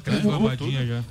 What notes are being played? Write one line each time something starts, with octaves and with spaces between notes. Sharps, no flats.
G#3
G#3
A3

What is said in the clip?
três babadinha já.